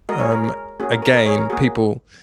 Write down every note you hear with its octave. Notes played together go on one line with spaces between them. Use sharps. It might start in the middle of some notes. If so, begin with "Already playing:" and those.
G#3 F#4 A#4 D#5
G#4 C#5
A#4
A#4
A#3 C#4 F#4 G#4
A#4
A#4
A#4 D#5
G#4 C#5
A#4
A#3 F#4 G#4